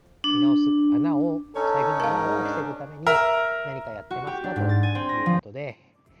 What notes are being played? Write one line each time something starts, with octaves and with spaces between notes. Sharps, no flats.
D4
C#4 D#4 A4 C#5
G#2 A#4 F5 A5
D4
A#4 E5
F#4
G4
D4
G#2
A6
G#5
C4
A#6
F3